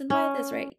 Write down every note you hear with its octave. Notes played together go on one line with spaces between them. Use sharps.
C#4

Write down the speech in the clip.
and why this, right?